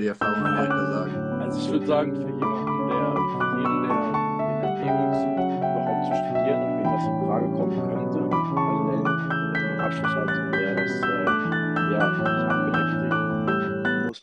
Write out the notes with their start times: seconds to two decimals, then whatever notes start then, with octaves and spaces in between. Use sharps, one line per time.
0.21 A3 E6 G6
0.39 D3
0.45 E6 G6
0.58 C#4
0.70 D6 F#6
0.77 D3
0.94 F#3
1.14 A2
1.32 B3
1.50 D4
1.68 G3
1.88 C#3
2.06 C#4
2.24 C#3
2.42 A3 B5 D6
2.61 D3
2.67 B5 D6
2.79 C#4
2.91 B5 D6
2.97 D3
3.15 F#3 B5 D6
3.34 B2
3.40 D6 F#6
3.53 B3
3.65 C#6 E6
3.71 D4
3.90 A3 A5 C#6
4.08 D3
4.14 A5 C#6
4.27 D4
4.39 E5
4.45 D3
4.63 G3 F#5
4.82 C#3
4.88 E5 G5
5.00 C#4
5.13 E5
5.19 C#3
5.37 F#3 F#5
5.56 C#3
5.61 E5 G5
5.74 B3
5.86 F#5 A5
5.92 D4
6.10 F#3 E5 G5
6.30 B2
6.35 E5
6.48 B3
6.66 D4
6.84 E3 G5 B5
7.03 A2
7.21 G3
7.40 C#4
7.59 F#3
7.77 B2
7.95 B3
8.13 D4
8.31 E3 B5 D6
8.51 C#3
8.57 A5 C#6
8.68 A3
8.87 C#3
9.05 E3 D6 F#6
9.24 C#3
9.30 E6 G6
9.42 A3
9.55 G6 B6
9.62 C#4
9.79 E3 E6 G6
9.97 A2
10.04 D6 F#6
10.17 G3
10.28 F#6 A6
10.34 C#4
10.53 G3 G6 B6
10.72 B2
10.77 G6 B6
10.90 B3
11.03 E6 G6
11.09 D4
11.26 A3 D6 F#6
11.45 E3
11.52 F#6 A6
11.63 D4
11.76 E6 G6
11.82 E3
12.00 F#3 D6 F#6
12.18 A2
12.25 E6 G6
12.37 B3
12.50 D6 F#6
12.56 D4
12.74 E3 E6 G6
12.92 A2
13.11 A3 D6 F#6
13.29 A2
13.47 G3 E6 G6
13.66 A2
13.85 B3 F#6 A6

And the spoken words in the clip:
die Erfahrung in Amerika sagen? Also ich würde sagen, für jemanden, der, für jeden, der in Erwägung zieht, überhaupt zu studieren und für ihn was in Frage kommen könnte, also der jetzt mal einen Abschluss hat und der das äh, ja nicht abgeneigt ist, muss